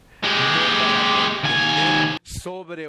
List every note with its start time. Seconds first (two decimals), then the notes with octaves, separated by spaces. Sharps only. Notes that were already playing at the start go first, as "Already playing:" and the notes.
0.23 G#3 G4
1.44 D#2 G#5